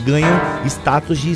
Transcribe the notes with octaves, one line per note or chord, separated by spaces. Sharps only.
D3 D#3 G3 D#4 E4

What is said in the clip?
ganham status de